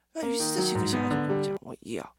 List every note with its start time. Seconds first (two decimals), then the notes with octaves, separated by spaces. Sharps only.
0.23 A#3
0.40 D#3
0.58 F#3
0.75 G#2
0.93 B3
1.11 D3
1.30 G3